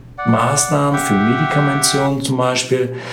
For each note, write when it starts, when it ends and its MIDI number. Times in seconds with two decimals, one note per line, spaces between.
0.18 0.74 74
0.18 0.74 78
0.93 2.06 67
0.93 2.06 76
0.93 2.06 78
0.93 2.06 79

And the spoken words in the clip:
Maßnahmen für Medikamentation zum Beispiel